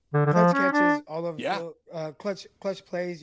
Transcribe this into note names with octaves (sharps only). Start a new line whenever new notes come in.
D3
D3
F3
C#4
D4